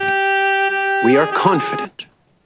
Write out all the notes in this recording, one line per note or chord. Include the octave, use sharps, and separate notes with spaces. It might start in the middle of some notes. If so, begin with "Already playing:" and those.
Already playing: G4
G4
G#4
G4
G#4
G#4